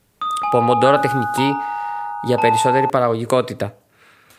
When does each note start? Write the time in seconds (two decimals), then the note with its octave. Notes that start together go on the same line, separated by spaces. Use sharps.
0.21 D#6
0.43 G#5
0.86 F#6
1.38 A#5
2.38 A5